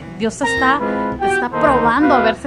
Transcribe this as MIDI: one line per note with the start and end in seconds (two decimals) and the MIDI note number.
0.44 0.72 60
0.44 0.72 70
0.44 0.72 82
0.80 1.12 56
0.80 1.12 60
0.80 1.12 65
0.80 1.12 71
1.20 1.41 66
1.20 1.41 67
1.20 1.41 79
1.53 1.89 51
1.53 1.89 58
1.53 1.89 63
1.53 1.89 69
1.53 1.89 72
2.02 2.29 59
2.02 2.29 66
2.02 2.29 71
2.02 2.29 77